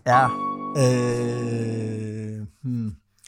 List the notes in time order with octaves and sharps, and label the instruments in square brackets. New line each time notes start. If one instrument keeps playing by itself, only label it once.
[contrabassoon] G1 [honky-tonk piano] C#6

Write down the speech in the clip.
Ja. Øh, hmm.